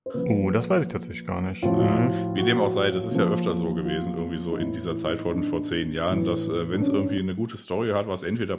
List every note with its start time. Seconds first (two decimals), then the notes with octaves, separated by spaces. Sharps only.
0.06 C5
0.14 A#2 F3 B4
1.62 A2 F3 F4
1.71 F#4
1.80 F4
2.37 F#4
3.11 A#2 F3
3.85 F4
4.52 D#4
4.59 A2 E3 E4
4.84 E4
5.09 D#4
5.33 D4
6.08 A2 E3
6.73 D4
6.82 C#4